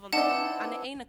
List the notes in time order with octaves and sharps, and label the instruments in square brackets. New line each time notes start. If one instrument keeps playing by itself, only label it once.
[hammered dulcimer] E3 C4 D5 [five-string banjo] D4 D#4 [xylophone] F#5 A5